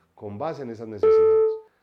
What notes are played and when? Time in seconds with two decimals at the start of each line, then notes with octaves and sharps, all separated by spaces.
1.03 A4